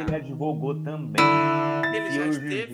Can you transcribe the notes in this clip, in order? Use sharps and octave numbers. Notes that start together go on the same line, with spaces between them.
D#3
D3 E4 D#7
A6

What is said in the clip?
ele advogou também. E ele já esteve.